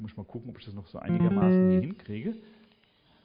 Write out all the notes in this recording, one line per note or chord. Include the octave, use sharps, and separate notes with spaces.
F3
F3
G3
F#3